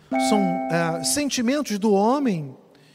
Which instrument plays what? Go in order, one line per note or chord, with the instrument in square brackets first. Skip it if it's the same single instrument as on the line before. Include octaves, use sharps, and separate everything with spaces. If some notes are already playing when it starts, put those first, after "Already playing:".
[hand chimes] C4 E5 G5 C#7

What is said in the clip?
são uh, sentimentos do homem